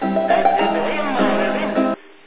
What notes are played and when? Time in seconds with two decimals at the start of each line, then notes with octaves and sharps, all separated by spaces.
0.01 G3 C4 E4 G4
0.16 E5
0.30 F5
0.45 G5
0.59 F3 G#3 E4 A#5
1.17 E3 G#3 C4 E4
1.75 G#3 C4 E4